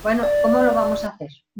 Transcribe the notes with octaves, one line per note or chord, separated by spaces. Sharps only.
D5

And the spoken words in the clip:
Bueno, ¿cómo lo vamos a hacer?